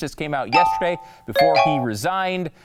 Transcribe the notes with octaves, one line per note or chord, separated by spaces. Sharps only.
G5 A5 D#6
C#5 F5
E5 G5 G#5 C#6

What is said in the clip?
This came out yesterday before he resigned.